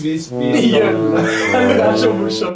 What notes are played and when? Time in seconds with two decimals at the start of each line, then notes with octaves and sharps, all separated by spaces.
0.30 B2
0.69 A2
1.46 G2
1.83 A2